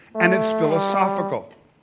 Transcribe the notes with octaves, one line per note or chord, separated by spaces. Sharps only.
A3
G3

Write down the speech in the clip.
and it's philosophical.